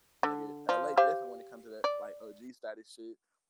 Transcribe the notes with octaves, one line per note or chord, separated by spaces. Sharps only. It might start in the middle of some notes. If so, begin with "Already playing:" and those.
D3
F3
G4 C5 F5
D5